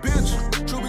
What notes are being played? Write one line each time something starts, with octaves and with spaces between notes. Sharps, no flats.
D3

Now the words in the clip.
picture. Truth